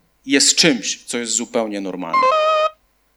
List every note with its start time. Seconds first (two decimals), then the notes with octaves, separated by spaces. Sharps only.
2.14 C6
2.23 C5
2.32 D#5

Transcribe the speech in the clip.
jest czymś, co jest zupełnie normalne.